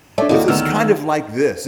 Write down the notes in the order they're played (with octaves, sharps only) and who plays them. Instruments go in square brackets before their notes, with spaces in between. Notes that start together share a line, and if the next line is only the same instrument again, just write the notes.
[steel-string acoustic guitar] A3 [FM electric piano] D4 E5 [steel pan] C#5 D5 A5
[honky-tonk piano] D#2 [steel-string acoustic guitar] A#3 F#4 [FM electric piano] E4 [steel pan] G#4 D#5
[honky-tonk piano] D2 B3 E7 [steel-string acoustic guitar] D#3 [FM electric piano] E6 F6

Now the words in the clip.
It's, it's kind of like this.